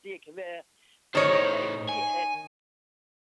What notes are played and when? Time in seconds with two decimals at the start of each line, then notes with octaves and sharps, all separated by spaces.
1.15 A2 D#3 C5 C#5
1.89 G#5